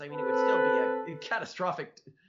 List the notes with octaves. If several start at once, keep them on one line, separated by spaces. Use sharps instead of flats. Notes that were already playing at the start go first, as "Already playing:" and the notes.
C4 A4 B4